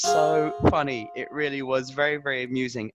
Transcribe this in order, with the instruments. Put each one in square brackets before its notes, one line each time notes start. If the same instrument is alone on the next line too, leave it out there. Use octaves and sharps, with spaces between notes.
[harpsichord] F4 F#4 G#4 A#4 F5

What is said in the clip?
so funny. It really was very, very amusing.